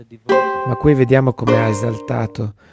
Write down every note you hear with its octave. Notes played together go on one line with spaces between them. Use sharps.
G4 C5
D4 A#4 C5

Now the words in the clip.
Ma qui vediamo come ha esaltato